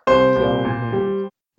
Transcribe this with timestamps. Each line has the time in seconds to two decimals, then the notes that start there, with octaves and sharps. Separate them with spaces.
0.07 C2 C5
0.36 C2
0.64 A#2
0.93 G3